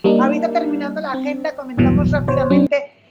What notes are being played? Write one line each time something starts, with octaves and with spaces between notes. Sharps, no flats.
G3 A#3 D4 D#4
C4
A#1 E2 G2 B2 E3 F#3
G#1 B2 C5 C#5
F#3 C#4 D4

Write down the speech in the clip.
Ahorita terminando la agenda, comentamos rápidamente